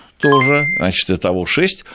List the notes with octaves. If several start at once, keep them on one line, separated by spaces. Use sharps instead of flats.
G#6
C6
C7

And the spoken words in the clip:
тоже, значит, итого 6.